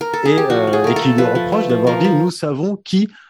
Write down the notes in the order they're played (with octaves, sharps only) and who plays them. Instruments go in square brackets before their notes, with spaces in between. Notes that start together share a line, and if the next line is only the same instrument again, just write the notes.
[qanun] A#4
A4
G#4
G4
F3 F#4
F3
G#4
A3 A#4
A4
A3
F3 B4
F3
A3
F3
F3 A#4
F3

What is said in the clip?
et, euh, qui lui reprochent d'avoir dit Nous savons qui,